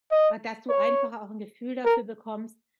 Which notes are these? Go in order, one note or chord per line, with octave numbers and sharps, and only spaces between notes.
D#5
C#5
A#4